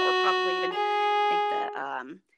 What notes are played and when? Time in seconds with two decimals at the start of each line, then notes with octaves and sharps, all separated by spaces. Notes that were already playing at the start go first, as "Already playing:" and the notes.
Already playing: F#4
0.74 G#4